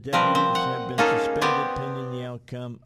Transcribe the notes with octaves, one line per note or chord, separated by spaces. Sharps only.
F3 G3 C4 A#4 B4
C4
F#5
A#3 C#4 D#4 G#4 A4
B3 C4 G4 D5 G#5